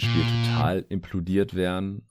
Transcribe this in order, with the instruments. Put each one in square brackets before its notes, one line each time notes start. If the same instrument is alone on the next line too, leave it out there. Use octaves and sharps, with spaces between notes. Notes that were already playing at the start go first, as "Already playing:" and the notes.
[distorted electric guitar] A#2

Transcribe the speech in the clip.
Spiel total implodiert wären.